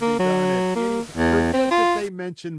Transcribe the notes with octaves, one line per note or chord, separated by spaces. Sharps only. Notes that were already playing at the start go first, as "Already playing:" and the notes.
A#3
F#3
A#3
E2
C4
F4